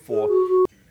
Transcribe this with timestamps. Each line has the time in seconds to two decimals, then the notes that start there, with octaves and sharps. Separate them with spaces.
0.10 G#4
0.28 F#4
0.47 F#4